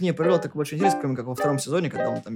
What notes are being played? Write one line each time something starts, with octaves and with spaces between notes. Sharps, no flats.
G#4 B4 D5 G#5
D4 F4 C5 G5
G#4 D5 G5
G4 C5 D#5